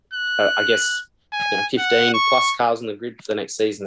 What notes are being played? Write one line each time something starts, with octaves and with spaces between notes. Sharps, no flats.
F#6
G#5
F#5
C#6